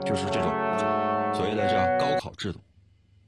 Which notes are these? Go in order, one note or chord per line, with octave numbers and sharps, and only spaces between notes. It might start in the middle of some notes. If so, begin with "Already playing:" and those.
Already playing: F#2 C#3 F#3
A3
G#2 F#3
B2 F#3